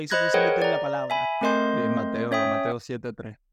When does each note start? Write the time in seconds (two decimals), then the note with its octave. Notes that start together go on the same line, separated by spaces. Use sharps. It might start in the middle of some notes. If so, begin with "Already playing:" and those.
0.10 C5 D#5 B5 F#6 G#6 A#6
0.34 G#4 A#4 B4 C#5 F#5 G5
0.62 D5 A#5
1.10 E5 G#5 B5
1.41 A3 C4 A#4 D#5 C6 G6
2.31 C#4 C#5 E5 G5 D#6